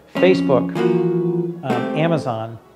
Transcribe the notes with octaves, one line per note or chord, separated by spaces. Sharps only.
F2 C#4
E3 F3 A#3 F#4
A3 C4 G4